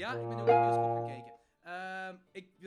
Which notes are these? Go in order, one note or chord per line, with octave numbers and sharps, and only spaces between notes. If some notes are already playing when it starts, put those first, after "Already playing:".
A#2
A#4 F5 G#5